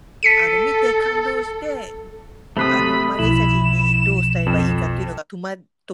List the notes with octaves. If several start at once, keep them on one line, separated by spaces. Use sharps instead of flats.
A4 B6 C#7 D#7
C3 A3 C4 C5 B5 D#6 F#6
B1 B2 F3 E4 B5 E7
F2